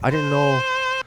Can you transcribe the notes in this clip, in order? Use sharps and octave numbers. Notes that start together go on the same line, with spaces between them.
C5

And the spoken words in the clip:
I didn't know.